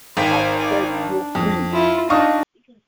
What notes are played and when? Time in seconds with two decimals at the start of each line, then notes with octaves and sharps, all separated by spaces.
0.17 G#1 C5 G5 G#5 B6
0.56 D5 G#5
0.91 D4
1.35 F2
1.72 E4 F4
2.10 D4 D#4 F5 C#6 D#6